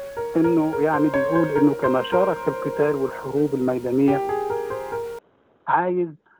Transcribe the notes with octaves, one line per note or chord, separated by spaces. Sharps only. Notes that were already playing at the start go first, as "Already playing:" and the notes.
Already playing: C#5
A#4
A#4
A#4
C5
C#5
C5
A#4
C5
A#4
G4
G#4
A#4
C5
A#4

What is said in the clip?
إنه يعني بيقول إنه كما شارك في القتال والحروب الميدانية عايز